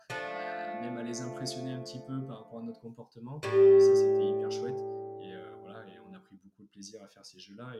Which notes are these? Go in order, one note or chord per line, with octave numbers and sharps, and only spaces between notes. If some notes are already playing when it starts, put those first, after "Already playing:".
F3 A3 D4
A2 G3 D4 G4